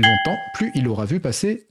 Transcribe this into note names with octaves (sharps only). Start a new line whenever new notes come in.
G5 G#6 C7 F#7 G7